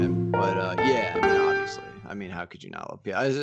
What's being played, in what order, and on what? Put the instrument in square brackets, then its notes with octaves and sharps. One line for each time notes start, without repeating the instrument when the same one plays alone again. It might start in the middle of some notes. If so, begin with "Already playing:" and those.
Already playing: [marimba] A2 F3 C4 F4
[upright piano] A#4
A4
A4
G4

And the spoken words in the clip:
him, but uh, yeah, I mean, obviously, I mean, how could you not love Piazza,